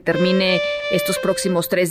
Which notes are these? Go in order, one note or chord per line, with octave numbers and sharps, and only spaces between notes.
C5
D5
D5
C5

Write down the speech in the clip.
termine estos próximos tres